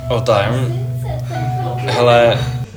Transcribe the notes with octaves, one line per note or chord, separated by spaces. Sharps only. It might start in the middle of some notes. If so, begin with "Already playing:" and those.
Already playing: C#2 B2 E5
C#2 B2
C#2 B2 F#5
C#2 B2